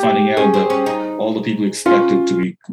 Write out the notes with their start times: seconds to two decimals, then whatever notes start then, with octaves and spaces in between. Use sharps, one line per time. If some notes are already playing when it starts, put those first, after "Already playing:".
Already playing: A#3 G4
0.37 C#4 G#4
0.54 C4
0.70 C#4
0.86 D#4
1.86 C#4 F4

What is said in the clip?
finding out that all the people expected to be